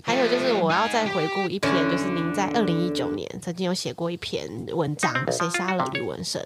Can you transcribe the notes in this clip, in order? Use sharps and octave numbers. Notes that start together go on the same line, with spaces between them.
F3 A3
D#4 G#5
G4
E2 D3 C#4
D#4
C4
B1
F3
F4
F#4
C3
C#5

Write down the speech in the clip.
还有就是，我要再回顾一篇，就是您在二零一九年曾经有写过一篇文章，谁杀了吕文生？